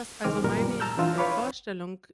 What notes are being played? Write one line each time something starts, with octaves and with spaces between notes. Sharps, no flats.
C2 D#3 G#3 C4 D6 F6
F#2 A#2 G3 A#4 F6
A5 A#5 E6 F6 G6
E3 D4 F4 E6
B4 C#5 F5 B5 D6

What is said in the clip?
das, also meine äh, Vorstellung,